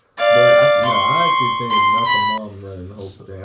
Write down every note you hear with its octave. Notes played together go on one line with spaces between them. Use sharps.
D5 F5
C6 C#6
C6
B5